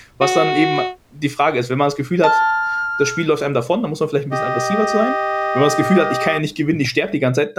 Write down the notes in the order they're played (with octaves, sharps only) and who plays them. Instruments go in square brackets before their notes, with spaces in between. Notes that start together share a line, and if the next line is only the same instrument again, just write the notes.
[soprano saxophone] F#4
[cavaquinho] A5 [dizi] F6
[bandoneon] G4 D#5